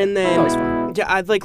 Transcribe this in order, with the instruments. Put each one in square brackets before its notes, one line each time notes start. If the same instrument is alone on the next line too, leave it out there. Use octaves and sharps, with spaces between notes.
[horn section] B2 G#3 B3 E4